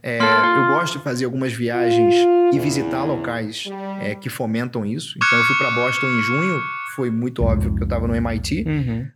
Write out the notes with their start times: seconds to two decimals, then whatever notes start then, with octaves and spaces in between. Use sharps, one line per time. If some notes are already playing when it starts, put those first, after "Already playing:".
0.20 A#3 A4 C6 F6
0.43 F4
1.74 F4
2.54 E2
3.66 G3
5.21 C#6 D6 F6 F#6 G#6 C#7
7.40 C2 F2 G#2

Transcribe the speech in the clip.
É, eu gosto de fazer algumas viagens e visitar locais é, que fomentam isso. Então eu fui para Boston em junho, foi muito óbvio que eu estava no MIT, Uhum.